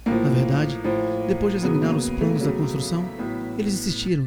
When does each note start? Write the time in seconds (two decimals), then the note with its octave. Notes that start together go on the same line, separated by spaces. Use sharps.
0.06 A2 F3 A#3
0.84 A2 F3
1.62 C#3 F#3 B3
1.82 A#3
2.21 A3
2.41 C#3 F#3
3.18 A2 F#3 B3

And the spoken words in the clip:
Na verdade, depois de examinar os planos da construção, eles insistiram